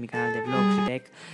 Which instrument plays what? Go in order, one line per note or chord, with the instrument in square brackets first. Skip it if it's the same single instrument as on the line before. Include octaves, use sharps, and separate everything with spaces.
[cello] A4
G3 G#4